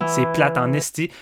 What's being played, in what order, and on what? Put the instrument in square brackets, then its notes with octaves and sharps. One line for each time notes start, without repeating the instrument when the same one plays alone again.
[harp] E3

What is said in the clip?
C'est plate en esti.